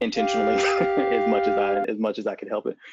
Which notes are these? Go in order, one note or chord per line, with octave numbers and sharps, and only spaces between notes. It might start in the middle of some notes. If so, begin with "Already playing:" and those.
G4 F5